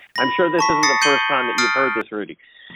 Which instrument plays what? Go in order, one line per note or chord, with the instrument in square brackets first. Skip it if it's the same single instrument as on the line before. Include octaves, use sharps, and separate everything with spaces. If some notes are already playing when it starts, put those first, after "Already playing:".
[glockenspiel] B5 A#6
A5 C#6 B6
D#6 A6 A#6 C7 C#7
G6 C7 C#7 D#7 F#7 G7
D#6 F6 A6 C7 D7